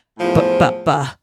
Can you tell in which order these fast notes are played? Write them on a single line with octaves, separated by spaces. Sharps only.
A2 F3 E2